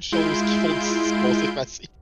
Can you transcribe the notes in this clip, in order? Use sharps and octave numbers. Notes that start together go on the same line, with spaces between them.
G#3 E4 F4 C6 G6 D7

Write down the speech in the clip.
de choses qui vont, qui vont s'effacer.